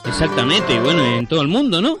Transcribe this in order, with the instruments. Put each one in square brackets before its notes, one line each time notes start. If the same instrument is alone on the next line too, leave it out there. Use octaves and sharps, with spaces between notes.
[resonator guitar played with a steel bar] A2 G3 D4 B4
G4
G4
C3 F#3 A3 C5
D5
C5
B4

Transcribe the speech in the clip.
Exactamente, y bueno, en todo el mundo, ¿no?